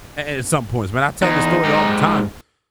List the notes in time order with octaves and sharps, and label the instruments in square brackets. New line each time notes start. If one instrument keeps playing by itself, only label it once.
[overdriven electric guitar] E2 [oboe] D#4
[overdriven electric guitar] G#2 G4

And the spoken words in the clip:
at some points. Man, I tell the story all the time.